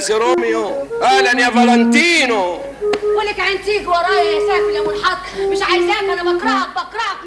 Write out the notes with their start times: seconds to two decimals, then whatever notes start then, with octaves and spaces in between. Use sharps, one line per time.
0.24 F4
0.46 E4
0.67 C#4
0.88 A#4
1.09 G4
1.30 C4
1.52 A#3
2.16 C4
2.48 C#4
2.80 G#4
3.01 G#4
4.07 G#4
5.35 G4
5.67 F4
5.98 G4
6.21 F4
6.41 C4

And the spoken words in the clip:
سي روميو. أهلا يا فالنتينو. ولك عين تيجي ورايا يا سافل يا منحط مش عايزاك أنا بكرهك بكرهك